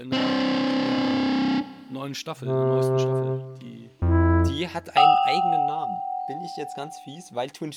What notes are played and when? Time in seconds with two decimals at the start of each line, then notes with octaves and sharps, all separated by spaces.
0.13 C4 D4
2.37 C3
4.02 F2 E4
4.97 F#5 G5